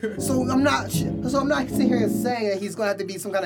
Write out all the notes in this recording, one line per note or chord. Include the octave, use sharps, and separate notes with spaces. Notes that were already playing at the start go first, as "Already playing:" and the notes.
G#1 G2 F3
C#2 C#3 E3
A#1 A#2 G#3 C#4 E4